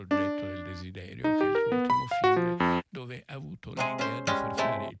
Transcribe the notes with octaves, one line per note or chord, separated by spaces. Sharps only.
D4
D#4
G4
A#4
B3
B5
F5
F#4
F3
F2
C3 G#3 G#4
C#4 C5
G3 G#3 C#4
A2 C3 G#3 A3 E4